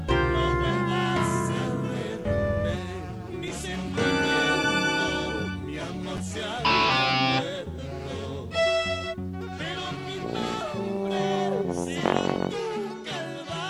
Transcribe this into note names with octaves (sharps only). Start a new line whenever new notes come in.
C2 B2 D3 F4 G4 A#4 C5
C3 G3
B2 E3 A3
E1 G2 G#3 D5
D#3 C4 C#4 A5 D6 F#6
E3 A3
C3
E5
A#1
G3
F2
F#1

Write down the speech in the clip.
no vuelvas a verme. Mi sentimiento, mi amor se habrá muerto. Pero